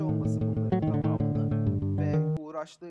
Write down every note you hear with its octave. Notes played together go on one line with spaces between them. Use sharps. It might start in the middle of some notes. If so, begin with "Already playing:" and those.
Already playing: D#3
A2
A2
A2
A2
A2 F#3
A2 D#3
D3
A2 D#3
A2 D3
A2
A2
G2
G2
D3
D#3